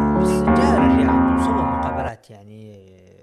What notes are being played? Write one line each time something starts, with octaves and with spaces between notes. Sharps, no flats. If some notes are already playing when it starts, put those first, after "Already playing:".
Already playing: D2
F#3
D#2
F2
F2